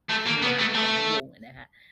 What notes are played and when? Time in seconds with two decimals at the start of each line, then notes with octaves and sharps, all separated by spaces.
0.09 A3
0.26 A#3
0.42 B3
0.59 A3
0.75 A3